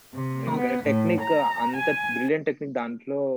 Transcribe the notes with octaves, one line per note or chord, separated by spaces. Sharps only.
C3
B3
A2
A#5
G#5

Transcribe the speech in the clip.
ఎందుకంటే టెక్నిక్ అంత బ్రిలియంట్ టెక్నిక్ దాంట్లో